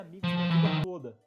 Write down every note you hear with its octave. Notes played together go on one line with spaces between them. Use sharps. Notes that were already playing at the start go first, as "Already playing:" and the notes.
F3
F3
E3
D#3